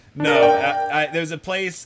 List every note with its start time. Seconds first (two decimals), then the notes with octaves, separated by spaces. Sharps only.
0.20 D4
0.27 A#4
0.35 D5
0.43 G5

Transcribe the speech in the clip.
No, I, I, there was a place.